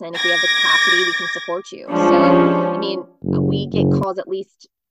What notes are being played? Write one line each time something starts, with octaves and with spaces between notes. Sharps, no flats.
D6 G#6 A#6
F3 G3 G#3 C#4 D4
F#1
F#1